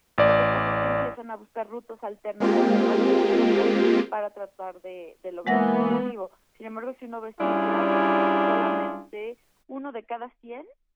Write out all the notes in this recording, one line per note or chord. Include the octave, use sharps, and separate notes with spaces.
A1 D5
G#3 A#3 C4 F4 G4
E3 G#3 A#3 B3 F#5 A#6
G3 C#4 D4 E4 F4 G#4